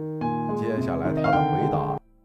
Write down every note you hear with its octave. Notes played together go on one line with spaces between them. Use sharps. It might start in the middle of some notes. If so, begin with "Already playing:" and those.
Already playing: D#3
A#2 G#5
G#3
C3
D#3
D#5
F5
D3 G5
G#3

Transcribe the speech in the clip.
接下来他的回答